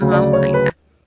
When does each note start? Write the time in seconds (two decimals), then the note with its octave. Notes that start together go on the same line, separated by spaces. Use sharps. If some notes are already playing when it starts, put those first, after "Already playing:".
Already playing: D2 C#3 F#3
0.12 D5
0.33 C#5
0.54 B4